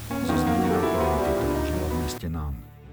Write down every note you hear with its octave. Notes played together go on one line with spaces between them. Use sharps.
A#3 C#4
B3
D#3
B3
A#3
F#4
A#3
G4 A4
E4 F#4 G#4
A#4 C5
B3 G4
F#4 G#4
G3 F#4
E4
F4
A#2
D4
D#4
F#3
B3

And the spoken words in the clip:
So zmenenou identitou žila v meste Nán.